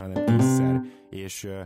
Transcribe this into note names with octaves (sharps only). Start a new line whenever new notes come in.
D4
A#2
C3